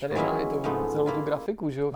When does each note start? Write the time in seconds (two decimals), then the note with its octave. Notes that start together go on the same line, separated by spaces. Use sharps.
0.15 E3 F#3 G#3 A#3 C#4 E4
0.64 G#2 F3 G#3 A3 B3
1.06 A#3 E4 F4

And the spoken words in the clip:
Tady má i to, celou tu grafiku, že jo?